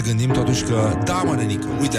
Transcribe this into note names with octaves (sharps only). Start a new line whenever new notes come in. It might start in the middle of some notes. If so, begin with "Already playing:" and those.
Already playing: F3
F2 G#2
F#2 A#2
G#2 C3
A#2 C#3